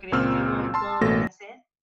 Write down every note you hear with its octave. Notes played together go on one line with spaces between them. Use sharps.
C#2 A#2 C4 E6 F6
A5 C6 E6
A1 B2 A3 A#3 A4 A#6